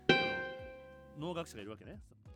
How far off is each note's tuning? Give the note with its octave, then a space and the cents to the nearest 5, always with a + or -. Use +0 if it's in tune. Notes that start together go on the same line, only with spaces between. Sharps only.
C5 +0 G5 +0